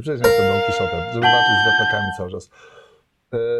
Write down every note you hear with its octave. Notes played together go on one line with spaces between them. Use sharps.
A#4 F5
F#5 A5 G6 F#7